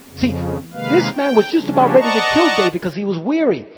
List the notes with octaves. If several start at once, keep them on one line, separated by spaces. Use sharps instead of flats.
F2 C#3
C3 D#3 G#3 A#3 B4 F5
G5
C#3 F3 G3 C#4 D4
D5 D#5 F#5 A5 A#5 C#6